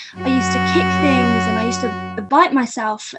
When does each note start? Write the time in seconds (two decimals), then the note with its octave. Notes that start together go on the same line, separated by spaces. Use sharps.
0.17 F#2 F#4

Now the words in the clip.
I used to kick things and I used to bite myself.